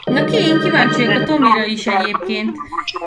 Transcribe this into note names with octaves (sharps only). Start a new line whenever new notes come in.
D3 D#3 F#3 G#3 D#5 G6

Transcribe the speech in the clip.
Na ki, én kíváncsi vagyok a Tomira is egyébként.